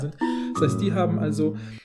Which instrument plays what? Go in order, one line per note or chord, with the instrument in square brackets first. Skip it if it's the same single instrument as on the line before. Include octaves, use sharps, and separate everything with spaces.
[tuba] B3 [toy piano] E4 F4
[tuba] F#2 [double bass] A2 [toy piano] D6 D#6
[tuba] G#3